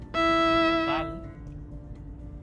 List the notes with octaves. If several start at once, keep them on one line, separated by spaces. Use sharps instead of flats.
E4 E5